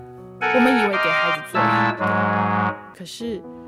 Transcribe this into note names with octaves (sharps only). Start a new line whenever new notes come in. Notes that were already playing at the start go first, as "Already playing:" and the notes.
A4 A#4 F#5 G#5
D#5 G5 A#5 C6 D6 F6
A#2 G#3 A3 E4 A5 E6
G#2 F#3 G#3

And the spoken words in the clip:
我们以为给孩子最好的，可是，